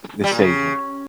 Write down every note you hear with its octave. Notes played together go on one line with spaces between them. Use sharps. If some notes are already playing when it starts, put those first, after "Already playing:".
G3
A#2
C#3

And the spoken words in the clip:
this season,